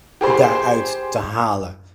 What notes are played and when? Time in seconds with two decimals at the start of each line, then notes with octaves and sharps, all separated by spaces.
0.21 G4 G#4 C5 C6